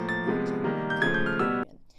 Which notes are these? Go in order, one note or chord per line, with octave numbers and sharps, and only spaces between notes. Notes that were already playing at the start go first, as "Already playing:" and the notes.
Already playing: A2 F3 A#3
A6
C3 F3 G#3 B3
D#3 G3 A#3
G6
C#3 F3 A3 G#6
G6
F6
B2 G3 B3 E6